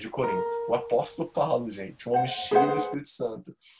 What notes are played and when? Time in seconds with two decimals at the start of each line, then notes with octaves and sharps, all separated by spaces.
0.24 A#4
2.14 C5 F#5
2.51 G#4 B4 C5 F#5